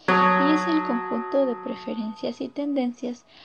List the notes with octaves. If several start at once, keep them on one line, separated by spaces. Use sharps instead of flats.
F#3 C#5 A5 D#6 G#6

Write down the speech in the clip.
y es el conjunto de preferencias y tendencias